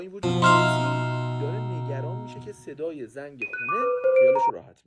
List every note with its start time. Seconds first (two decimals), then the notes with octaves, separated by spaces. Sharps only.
0.23 B2 F3
0.42 D#4 E5 F5 C6 F6
3.42 D#7
3.53 F#6
3.69 D6
3.82 B4
4.04 C5
4.16 D7
4.35 A#5